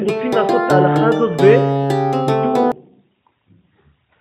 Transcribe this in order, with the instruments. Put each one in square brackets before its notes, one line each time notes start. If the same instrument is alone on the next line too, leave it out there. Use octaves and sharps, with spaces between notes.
[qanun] A3
G3
F4
D3
D#3
D5
C#3
G4
C4
A3
B3